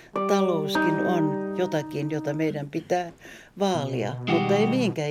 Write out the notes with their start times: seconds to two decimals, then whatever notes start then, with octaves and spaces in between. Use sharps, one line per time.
0.16 G3 D5
0.75 D#4
3.75 B2
4.28 D#3 G3 G#3 F#4 G4